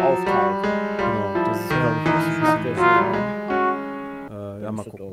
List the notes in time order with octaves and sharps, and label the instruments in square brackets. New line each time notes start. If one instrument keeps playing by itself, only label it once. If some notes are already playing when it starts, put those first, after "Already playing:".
Already playing: [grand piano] F3 F#3
[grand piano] G3 [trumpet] F#4
[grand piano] G#3
[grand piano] G3 [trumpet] F4
[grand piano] F3 [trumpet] E4
[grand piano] D#3
[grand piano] E3 [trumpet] D#4
[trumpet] D#4
[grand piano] F#3 [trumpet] F4
[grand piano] G3
G#3
[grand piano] C#4 [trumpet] F#4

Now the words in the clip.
aufteilt. genau, das ist, Ja, glaube ich, auch so ein das macht bisschen ja der Sinn. Plan. Äh, ja, mal gucken.